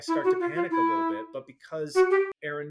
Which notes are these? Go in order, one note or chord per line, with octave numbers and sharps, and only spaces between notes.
E4
F#4
F4
F4
E4
F#4
G4